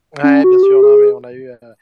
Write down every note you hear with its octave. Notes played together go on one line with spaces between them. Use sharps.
C#4
F#4
G4
G#4